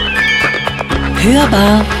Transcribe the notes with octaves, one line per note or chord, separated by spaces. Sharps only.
A6
C#7
D7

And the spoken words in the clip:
Hörbar